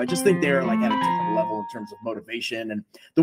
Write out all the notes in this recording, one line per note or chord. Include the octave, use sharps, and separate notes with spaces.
C4
F3
F3
A3
C4
B5
F3 G#5 A#5
F3